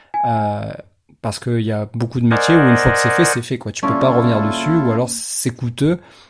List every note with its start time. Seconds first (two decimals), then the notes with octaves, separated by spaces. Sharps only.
0.14 G#5
2.31 A#4 C5 D5 D#5 F#5 G#5
3.83 C#3 G3 A#3 C#4 D4 E4 F4 A4